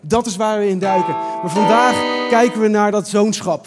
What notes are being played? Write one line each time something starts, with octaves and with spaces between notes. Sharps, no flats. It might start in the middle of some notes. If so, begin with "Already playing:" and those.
E3 A3 G4
B3 D4 D#4 G4 A#4